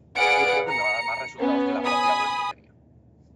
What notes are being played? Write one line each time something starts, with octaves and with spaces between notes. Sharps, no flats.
G#4 B4 D5 F5 F#5 D7
A#5 C#7
B3 C#4
G#5 B5 D#6